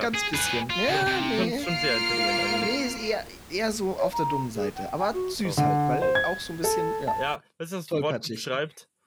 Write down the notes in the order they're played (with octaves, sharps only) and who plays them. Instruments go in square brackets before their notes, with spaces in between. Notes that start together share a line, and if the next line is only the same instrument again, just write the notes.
[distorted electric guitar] G#4
G#4 B4
F4
C#3
C3
[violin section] A#3 F4 F6 C7 D7
[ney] C#5
A#5
G#4
G5
G#5
F#4
[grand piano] D3
C5
G#6
A4
A5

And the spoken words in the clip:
ganz bisschen. Ja, Schon, nee. schon sehr intelligent eigentlich. Nee, ist eher, eher so auf der dummen Seite. Aber süß Oh. halt, weil auch so ein bisschen, ja. Ja, weißt du, was das Wort beschreibt?